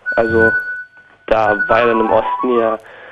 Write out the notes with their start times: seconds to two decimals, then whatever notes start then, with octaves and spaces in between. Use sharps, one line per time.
0.06 F#6
1.46 F#6
1.57 F#6
1.69 E6
1.81 C#6
1.93 B5
2.03 G5
2.09 A5
2.25 B5
2.39 C#6
2.55 D6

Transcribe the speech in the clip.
Also da war ja dann im Osten ja